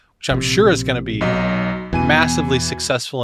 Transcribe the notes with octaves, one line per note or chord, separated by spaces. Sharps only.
A#1 C3
B1 F#3 D#5
E2 B2 E3 G#5 D#7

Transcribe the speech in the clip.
which I'm sure is going to be massively successful.